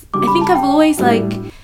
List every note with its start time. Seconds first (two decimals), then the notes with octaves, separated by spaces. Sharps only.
0.13 C#3 G3 D4 F#4 D6
0.27 B5
0.41 A5
0.55 G5
0.97 A2 G3 D4 F#4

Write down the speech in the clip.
I think I've always like